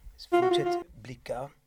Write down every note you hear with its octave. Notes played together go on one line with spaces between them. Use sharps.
F4
F#4
F4
F4